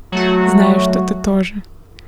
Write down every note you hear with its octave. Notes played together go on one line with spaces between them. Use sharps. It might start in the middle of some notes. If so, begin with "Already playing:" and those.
F#3 A3 F#4